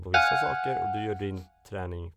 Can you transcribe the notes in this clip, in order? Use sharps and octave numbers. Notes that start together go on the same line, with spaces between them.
F5 F#5 G#5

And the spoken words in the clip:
på vissa saker och du gör din träning